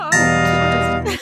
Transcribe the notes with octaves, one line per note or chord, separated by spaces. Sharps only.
E2 B2 G3 D#5 F5 A5 A#5